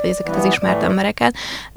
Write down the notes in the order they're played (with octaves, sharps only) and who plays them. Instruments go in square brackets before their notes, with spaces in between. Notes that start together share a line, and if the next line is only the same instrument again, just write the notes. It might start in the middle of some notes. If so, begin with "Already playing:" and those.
Already playing: [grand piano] D5
[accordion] G2 E3 B3
[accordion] A2 E3 A3 [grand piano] D5